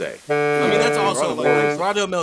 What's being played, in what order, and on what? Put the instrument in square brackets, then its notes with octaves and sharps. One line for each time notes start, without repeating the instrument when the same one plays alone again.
[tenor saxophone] D3
D3